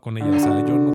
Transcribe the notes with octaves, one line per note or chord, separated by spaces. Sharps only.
D3
F#4
D3